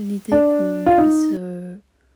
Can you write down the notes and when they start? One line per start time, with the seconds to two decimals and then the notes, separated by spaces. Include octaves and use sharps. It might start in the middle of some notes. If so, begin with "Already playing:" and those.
0.32 D4
0.86 F4
0.98 D#4